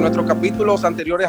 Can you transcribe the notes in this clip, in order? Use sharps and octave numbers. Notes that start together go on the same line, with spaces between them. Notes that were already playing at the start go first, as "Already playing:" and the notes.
Already playing: A2 G3 C4 F4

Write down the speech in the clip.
nuestros capítulos anteriores